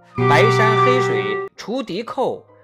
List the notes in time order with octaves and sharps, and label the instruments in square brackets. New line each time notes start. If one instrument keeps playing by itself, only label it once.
[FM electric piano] B2 [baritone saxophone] F#3 [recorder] G4 [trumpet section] D6